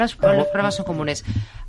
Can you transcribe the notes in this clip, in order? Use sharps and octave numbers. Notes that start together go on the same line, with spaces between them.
D5